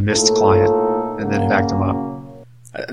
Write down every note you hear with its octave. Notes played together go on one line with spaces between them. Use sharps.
A2 A3 A#3 D#4 F4 A4
C#3 F#3 A#3